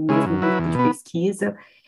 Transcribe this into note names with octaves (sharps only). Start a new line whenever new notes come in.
C#3 G#3 E4
F#2
F#3 E4 B4
E2
B2 B3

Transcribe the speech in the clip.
mesmo grupo de pesquisa,